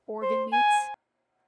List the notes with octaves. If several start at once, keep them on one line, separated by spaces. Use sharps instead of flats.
C5
G#5